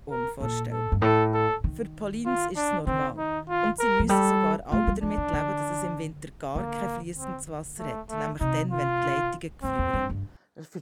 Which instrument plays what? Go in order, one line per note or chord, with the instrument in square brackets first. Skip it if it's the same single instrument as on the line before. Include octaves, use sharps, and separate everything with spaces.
[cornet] A#4
[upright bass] A#2 [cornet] A4
[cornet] A4
[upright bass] G2
[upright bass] A2 [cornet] A4
[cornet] A4
[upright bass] D#3
[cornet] F4
D4
[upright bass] D#3 [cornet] C4
[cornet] D#4
F4
A#4
[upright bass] F3
[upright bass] G3 [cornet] A4
[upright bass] A3 [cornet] F4
[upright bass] G3
[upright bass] F3 [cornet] D4
[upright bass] D#3
D3
[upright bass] D3 [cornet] A#3
[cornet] C4
A3
A3
[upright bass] C3 [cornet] D#4
[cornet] F4
[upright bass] G2 [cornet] C4
[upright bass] F2
G2
G2